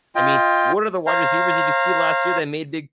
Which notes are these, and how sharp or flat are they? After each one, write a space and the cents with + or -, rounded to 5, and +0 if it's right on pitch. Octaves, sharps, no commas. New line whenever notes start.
F4 +0 D#5 +20 G5 +15
C5 +45 F5 -10 A#5 -10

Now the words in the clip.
I mean, what are the wide receivers did you see last year that made big